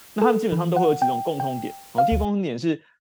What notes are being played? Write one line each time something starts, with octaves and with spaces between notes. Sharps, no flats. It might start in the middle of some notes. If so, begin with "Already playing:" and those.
A4
E3
F#5
G5
G5
F5
D2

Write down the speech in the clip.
那它们基本上都会有几种共通点。哦，第一个共通点是。